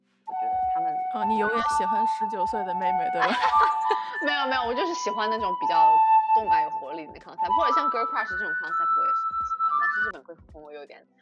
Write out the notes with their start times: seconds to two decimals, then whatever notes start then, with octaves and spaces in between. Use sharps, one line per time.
0.27 A5
0.31 F#5
1.20 A5
1.42 F#6
1.53 D6
1.65 A5
2.52 F#5
2.67 A5
2.82 F#5
3.34 B5
3.41 A5
3.51 D6
3.62 A5
3.74 A5
3.84 B5
4.14 A6
4.28 F#5
4.40 A5
4.74 B5
5.61 A5
7.38 A5
7.49 B5
7.60 D6
7.71 E6
7.82 E6
8.16 A6
8.27 F#6
8.70 E6
9.58 E6
9.70 D6
9.81 A6
9.93 F#6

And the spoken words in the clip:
我觉得他们哦，你永远喜欢十九岁的妹妹，对吧？没有没有，我就是喜欢那种比较 动感有活力的那 concept，或者像 girl crush 这种 concept 我也是挺喜欢，但是日本贵妇风我有点